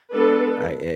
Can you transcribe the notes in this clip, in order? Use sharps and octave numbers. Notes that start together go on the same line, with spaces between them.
G#3 B3 D4 A4 B4